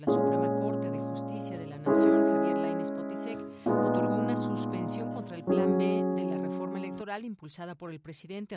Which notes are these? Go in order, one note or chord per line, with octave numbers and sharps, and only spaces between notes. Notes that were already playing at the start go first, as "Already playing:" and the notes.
A#2 G#3 C#4 G#4
G#3 C#4 E4 G#4
A#2 G#3 B3 D#4
F#3 C#4 G#4